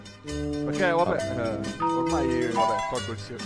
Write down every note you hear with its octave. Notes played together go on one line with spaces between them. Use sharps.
D3
C2 E5
E3 A#5 D#6
E5 G5 B5